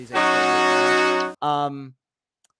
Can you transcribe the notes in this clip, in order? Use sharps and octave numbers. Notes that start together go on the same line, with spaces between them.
F#3 C#4 D#4 F#4